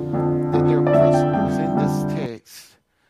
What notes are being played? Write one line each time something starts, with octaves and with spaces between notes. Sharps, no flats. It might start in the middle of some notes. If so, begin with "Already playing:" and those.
Already playing: F2 D3 F3
F2 D3 F3
F2 D3 F3
D5
F2 D3 F3 E5
G5
F2 D3 G3 G5
F2 D3 G3